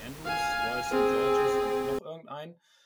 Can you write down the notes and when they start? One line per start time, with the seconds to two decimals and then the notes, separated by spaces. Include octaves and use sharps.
0.25 F5 G#5
0.91 C4 G#4